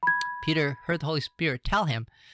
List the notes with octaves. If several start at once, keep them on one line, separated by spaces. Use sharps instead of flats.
B5 G#6